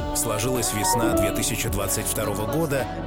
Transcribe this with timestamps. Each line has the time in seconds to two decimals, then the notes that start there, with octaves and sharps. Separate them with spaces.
0.83 A#5
0.93 B4
1.03 E4
1.13 E5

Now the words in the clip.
сложилась весна 2022 года